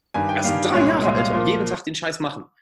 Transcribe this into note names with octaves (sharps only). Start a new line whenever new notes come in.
G2 D#3 G3 G#5
G5
G2 D#3 G3 F5
C2 A#2 G#3 C#5
C2 A#2 G#3
F5
A#2 F3 A#3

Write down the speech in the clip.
Das sind drei Jahre, Alter. Jeden Tag den Scheiß machen.